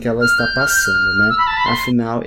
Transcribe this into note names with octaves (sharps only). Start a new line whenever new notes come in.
F6
G6
F6
G6
F6
E6
B5
A5
B5
C6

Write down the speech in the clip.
que ela está passando, né? Afinal,